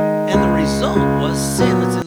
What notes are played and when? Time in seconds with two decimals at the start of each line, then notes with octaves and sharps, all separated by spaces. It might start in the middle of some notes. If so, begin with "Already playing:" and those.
Already playing: D#3 G#3 D#4
0.33 C#2 C#3 G#3
0.95 C#2 C#3 G#3
1.58 A#2 F#3 B3